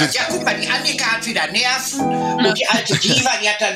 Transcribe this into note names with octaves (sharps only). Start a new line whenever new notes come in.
E5
D#3 G#3 B3 E4 D#5
E3 G#3 B3 G5
A5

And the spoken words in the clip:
Ja, guck mal, die Annika hat wieder Nerven und die alte Diva, die hat dann,